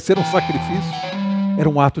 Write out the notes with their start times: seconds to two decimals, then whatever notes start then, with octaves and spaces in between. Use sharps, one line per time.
0.16 E3 G5
0.35 E2
0.54 E2
0.73 E3
0.93 E3 F#5
1.03 C#5
1.12 G3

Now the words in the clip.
ser um sacrifício, era um ato